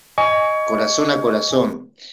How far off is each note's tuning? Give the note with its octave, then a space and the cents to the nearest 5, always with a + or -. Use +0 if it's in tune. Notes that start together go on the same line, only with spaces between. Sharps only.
D#5 +0 G#5 +0 C#6 +25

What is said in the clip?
corazón a corazón.